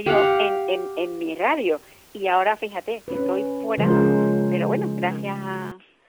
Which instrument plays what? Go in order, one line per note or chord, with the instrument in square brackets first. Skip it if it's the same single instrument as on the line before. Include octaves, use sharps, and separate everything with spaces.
[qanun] G4 F5 F#5
[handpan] C#4 B4
C#3 F3 G#3 A#4 C5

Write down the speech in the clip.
yo en, en, en mi radio y ahora fíjate que estoy fuera, Ah. pero bueno, gracias a,